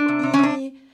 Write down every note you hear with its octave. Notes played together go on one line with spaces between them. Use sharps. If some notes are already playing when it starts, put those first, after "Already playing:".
Already playing: D4
C3
C3
C#4
C3 D4